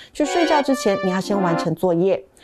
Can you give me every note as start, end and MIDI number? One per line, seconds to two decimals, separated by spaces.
0.23 0.60 66
0.23 0.60 71
0.23 0.60 73
0.23 0.60 78
0.23 0.60 79
0.23 0.60 85
0.61 1.16 74
1.22 1.63 60
1.22 1.63 62
1.22 1.63 65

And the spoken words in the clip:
去睡觉之前，你要先完成作业。